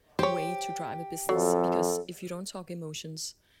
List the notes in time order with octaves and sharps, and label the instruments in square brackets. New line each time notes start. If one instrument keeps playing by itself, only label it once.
[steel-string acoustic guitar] G4 [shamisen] C5 C#5
[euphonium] F2 [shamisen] F#3 [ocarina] A4